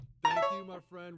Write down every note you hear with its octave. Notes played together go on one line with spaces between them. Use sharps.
A#5
A5
E5
C#5